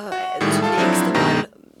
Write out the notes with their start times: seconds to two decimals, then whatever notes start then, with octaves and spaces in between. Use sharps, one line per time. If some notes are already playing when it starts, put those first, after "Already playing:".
0.12 F#4
0.40 A2 D#3 G3 G#3
0.62 F4 A4 A5
0.77 F3 F#3 C4 D4 E4
1.14 G2 B2 D#3 G4 A#5